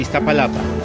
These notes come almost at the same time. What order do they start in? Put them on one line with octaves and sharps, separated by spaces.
E4 G#4 F#4 A3